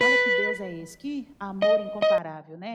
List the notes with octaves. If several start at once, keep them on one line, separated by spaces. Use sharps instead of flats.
B4
D#5
D#5